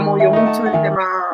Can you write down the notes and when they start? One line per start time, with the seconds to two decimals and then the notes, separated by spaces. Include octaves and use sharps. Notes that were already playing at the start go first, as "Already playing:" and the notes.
Already playing: D#3
0.20 E5 G#5
0.33 A3 D#4
0.46 F#5 A5
0.66 F#5
0.73 D#3 E5 G#5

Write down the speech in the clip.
movido mucho el tema